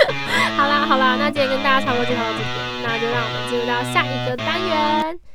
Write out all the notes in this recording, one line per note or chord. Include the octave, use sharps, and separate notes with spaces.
C#3
G#2
A2
G#2
A2
B2
A2
B2
C#3
B2
A2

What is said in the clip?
好啦好啦，那今天跟大家差不多介绍到这边，那就让我们进入到下一个单元，